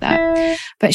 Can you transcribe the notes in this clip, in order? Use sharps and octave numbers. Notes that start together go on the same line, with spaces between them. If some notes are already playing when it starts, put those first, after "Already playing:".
E4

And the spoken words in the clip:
that. But